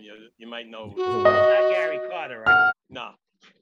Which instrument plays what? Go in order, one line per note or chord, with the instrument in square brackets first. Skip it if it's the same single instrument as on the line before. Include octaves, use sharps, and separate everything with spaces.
[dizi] F#4
[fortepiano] D#5
[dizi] F#5 [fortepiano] F6